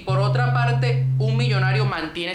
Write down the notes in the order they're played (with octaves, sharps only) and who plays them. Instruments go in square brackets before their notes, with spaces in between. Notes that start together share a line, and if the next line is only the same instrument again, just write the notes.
[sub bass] C3